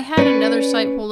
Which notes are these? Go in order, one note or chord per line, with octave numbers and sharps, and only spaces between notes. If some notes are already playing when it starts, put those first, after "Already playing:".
C#4 B4 C#5 D5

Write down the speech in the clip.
had another site pulled